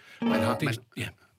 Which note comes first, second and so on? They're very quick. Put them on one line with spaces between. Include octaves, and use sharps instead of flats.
A#3 A4 C#4 D#4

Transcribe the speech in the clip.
Og, man har, det, man, ja.